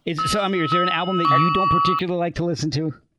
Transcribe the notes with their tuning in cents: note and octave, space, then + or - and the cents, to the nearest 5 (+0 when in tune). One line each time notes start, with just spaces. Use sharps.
E6 -40
E6 -40
C#6 +40